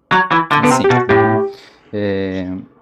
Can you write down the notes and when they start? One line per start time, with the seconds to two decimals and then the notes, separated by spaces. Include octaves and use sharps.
0.12 F#3
0.32 E3
0.52 D3
0.63 D3 B3
0.70 C3 C4
0.84 G4
0.90 B2
0.97 F#4
1.09 A2 G4